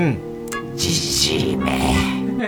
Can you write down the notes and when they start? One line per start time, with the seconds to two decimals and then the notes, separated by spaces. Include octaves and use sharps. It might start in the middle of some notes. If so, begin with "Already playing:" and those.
Already playing: A#2 D#3
0.23 A#3
0.63 C#2
1.02 C#2
1.32 A#2
1.41 C3 G3
1.80 G3
2.20 A#3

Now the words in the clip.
うん。じじいめ。